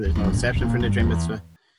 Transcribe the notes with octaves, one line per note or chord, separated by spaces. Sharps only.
E2
F#2
G2
A#2
B2
G2
A#2
G2
E2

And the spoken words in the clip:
There's no exception for Nidre mitzvah.